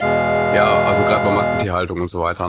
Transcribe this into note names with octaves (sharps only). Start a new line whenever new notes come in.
E2 B2 G#3 F5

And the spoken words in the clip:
ja, also gerade bei Massentierhaltung und so weiter.